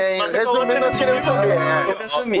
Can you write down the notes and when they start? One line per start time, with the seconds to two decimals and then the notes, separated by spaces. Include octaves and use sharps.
0.56 E3 F#4 E5
0.93 C3 G#3
1.24 C#3 G5 D6
1.56 F4 C5 C#6